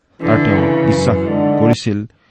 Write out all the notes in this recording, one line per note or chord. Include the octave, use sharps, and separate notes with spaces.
D3 E3
C#3
F#2
G#2 D3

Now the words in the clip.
আৰু তেওঁ বিশ্বাস কৰিছিল